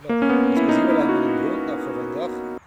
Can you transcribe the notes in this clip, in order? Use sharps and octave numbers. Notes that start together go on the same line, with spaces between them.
A#3
C#4
B3
E4
D#4
E4
F#4